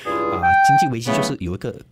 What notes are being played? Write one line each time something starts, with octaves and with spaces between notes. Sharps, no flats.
C#2 G2 E4 F4 G#4
G5
C#3 E3 F#3 A3 B3